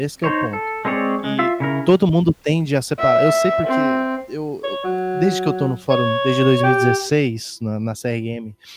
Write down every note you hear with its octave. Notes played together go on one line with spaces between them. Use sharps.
D#4 C5 C#5
A4
G#3 C4 G#4 C#5 D5
G#3
F4 E5
C#3 E4 A#4
E5
C4
C#5
F#3
C#5
G4